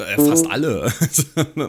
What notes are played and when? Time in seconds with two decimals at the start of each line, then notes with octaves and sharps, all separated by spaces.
0.17 D3
0.31 E3